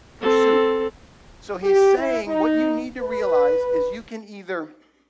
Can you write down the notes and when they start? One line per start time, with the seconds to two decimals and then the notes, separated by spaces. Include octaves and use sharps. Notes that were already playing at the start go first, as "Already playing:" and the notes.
0.21 C4 A4
1.63 G4
1.97 E4
2.27 D#4
3.00 B4